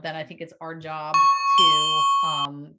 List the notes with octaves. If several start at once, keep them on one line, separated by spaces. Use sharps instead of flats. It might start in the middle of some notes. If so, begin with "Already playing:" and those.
C#6
G7